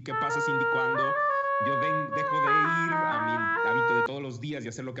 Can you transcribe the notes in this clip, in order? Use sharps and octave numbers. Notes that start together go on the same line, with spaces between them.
A4
A#4
D5
C#5
D5
C#5
C#5
C#5
C5
G#4
E4
E4
D#4
D4
D#4
E4
A#4